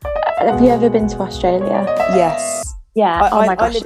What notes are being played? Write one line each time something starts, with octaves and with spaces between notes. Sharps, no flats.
D5
D#5
E5
F5
B2 G#3 B3 F#5
C#5
D5
D#5
E5
F5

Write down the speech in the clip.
have you ever been to australia yes, yeah I, oh I- my I gosh lived